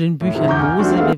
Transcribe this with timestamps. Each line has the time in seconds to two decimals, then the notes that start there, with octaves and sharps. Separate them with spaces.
0.21 A2
0.35 G#2 C3 E3
0.47 F#5 A#5 C#6 D6 G6
0.59 G#5 F6
0.79 G3 A3 C4 D4 F#4
0.98 G#3 B3 A4 E5 F5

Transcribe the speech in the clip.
den Büchern Mose. Wir